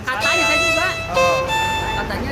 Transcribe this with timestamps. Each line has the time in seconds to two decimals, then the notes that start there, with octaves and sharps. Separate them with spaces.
0.21 E5
1.15 C5
1.49 A5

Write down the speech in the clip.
katanya saya juga. uh, Katanya